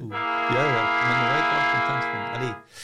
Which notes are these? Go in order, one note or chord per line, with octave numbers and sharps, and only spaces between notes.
A#3 E4 G#4